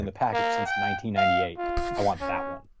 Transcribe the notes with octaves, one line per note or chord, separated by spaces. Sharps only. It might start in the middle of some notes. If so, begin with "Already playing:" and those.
A#3
G5
F5
F4
C#4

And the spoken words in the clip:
in the package since 1998. I want that one.